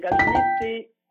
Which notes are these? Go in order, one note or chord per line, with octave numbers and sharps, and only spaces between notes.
G5
B6
A#5
G5